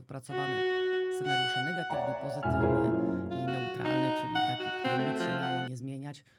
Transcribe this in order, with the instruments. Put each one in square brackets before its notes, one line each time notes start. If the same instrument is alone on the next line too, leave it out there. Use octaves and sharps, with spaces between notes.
[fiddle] F#4
F#5
[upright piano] C#5 D5 E5 F#5 A#5
E1 A1 E4 E5 G#5 F6
E4 F4 G#4 A#4 C5 C#5
F#2 A#3 F4
[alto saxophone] F4
F#4
D#4
F#5
F#4
C4
A3
F3
F#5